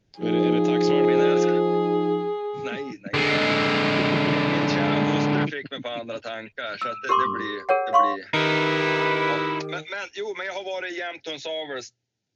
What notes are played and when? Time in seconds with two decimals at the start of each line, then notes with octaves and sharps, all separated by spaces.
0.20 F3 D#4 G#4
3.14 D3 G#3
6.81 E6
7.09 G4 A#4 C6 D6
7.69 G#4 A#4 C#5 F#5
7.93 F5 C6 C#6
8.34 D#3 D#4 E4 G4 B4